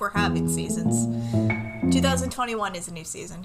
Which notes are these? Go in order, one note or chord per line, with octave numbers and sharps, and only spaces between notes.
E2
A3
A#2
A2
C#7
F2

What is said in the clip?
we're having seasons. 2021 is a new season.